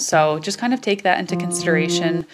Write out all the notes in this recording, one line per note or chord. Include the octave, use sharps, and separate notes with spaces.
D#3
F3
F3